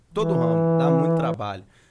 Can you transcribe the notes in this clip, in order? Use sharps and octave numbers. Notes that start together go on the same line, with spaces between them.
E3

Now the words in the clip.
Todo ramo. Dá muito trabalho.